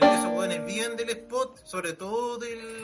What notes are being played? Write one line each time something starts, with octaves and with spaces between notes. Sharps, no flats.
A#3 D4 D5 G5